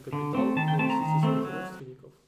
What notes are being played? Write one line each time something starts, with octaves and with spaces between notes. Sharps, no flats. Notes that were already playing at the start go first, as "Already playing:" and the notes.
D3
A3 C4
D#3 A5
G5
A3 C4 A5
A#5
D#3
A3 C4
F#3